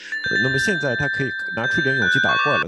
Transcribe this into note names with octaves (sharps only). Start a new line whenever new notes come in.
A6
G6
A6
G6
A6
G6
F#6
C#6
D6